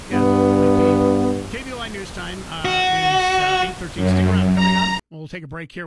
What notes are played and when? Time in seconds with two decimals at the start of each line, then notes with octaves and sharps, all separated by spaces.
0.13 G2 B3
2.65 F#4
3.96 F#2
4.55 A#5